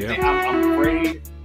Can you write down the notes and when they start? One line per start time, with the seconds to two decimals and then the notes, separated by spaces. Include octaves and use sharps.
0.18 F#4
0.54 E4